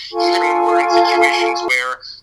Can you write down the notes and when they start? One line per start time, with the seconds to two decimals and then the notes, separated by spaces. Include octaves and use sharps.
0.13 F4 A4 G#5 C#6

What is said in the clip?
even when we're in situations where